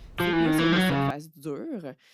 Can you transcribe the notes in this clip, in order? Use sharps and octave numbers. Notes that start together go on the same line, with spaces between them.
F3
E3
D#3
E3
F3
F#3
C#3